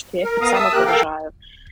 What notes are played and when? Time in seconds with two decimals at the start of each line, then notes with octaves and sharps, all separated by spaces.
0.23 A#4
0.41 B3 A#4 F5 A#5 D#6
0.54 E5 A5 D#6 E6
0.72 D#2 C3 G4 A#4 F#6
0.86 A4 A#4 F5 G5